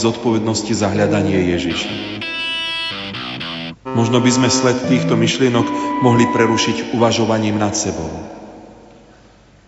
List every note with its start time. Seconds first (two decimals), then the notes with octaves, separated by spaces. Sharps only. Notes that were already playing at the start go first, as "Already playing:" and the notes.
0.26 G#2
0.94 D#3
1.71 G#2
2.22 E4
2.91 G2
3.14 B1
3.41 E2
3.86 C3
4.84 E3 D5
5.59 D4 B5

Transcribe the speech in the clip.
zodpovednosti za hľadanie Ježiša. Možno by sme sled týchto myšlienok mohli prerušiť uvažovaním nad sebou.